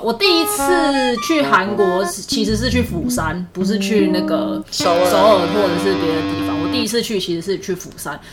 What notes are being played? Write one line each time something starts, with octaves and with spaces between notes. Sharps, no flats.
G#4
C#4
G#5
D6
C#3
A#2
F4
F4
C#4
A#1
F2
D2
B3
E1
G3
D#4
D4 B4